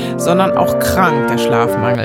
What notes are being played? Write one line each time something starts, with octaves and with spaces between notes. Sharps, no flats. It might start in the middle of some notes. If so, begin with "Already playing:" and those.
Already playing: C3 F3 A#3
D5
C3 A#3
A#2 A#3 A#4
D4
G2 G3 D4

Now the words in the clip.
sondern auch krank, der Schlafmangel.